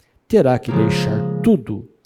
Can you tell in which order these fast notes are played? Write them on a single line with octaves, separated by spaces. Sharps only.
A#3 C#3 F3 G#3